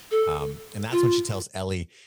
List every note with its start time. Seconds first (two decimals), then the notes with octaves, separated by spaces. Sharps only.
0.11 A4
0.92 F4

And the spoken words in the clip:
Um, and that's when she tells Ellie